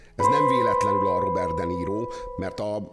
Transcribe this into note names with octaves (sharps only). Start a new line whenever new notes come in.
B4 C5